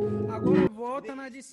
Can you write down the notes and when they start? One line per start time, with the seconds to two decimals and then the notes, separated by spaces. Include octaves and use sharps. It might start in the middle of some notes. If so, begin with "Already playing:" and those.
Already playing: A2 G#4
0.43 D#3 F#3